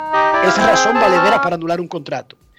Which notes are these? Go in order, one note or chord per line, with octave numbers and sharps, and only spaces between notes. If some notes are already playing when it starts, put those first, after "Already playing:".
Already playing: D#4
G4 D#5
E4 D5
F5
C4
G5
G#4 G5
C4 A5
C#4 A5
B5